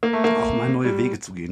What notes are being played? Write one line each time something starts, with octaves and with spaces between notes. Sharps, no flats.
A#3
A3
A#3
G3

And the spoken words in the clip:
auch mal neue Wege zu gehen.